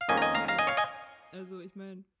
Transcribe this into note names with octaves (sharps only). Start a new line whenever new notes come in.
F5
F2 D#3 A#3 C#4 D#5 G#5
A#5
D#5 G#5
F5 A#5
F5 A#5
D#5 G#5
C#5 F5
D#5 G#5